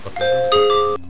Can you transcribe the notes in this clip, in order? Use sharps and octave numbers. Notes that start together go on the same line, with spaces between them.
C5 F5
G#4 D#6
D6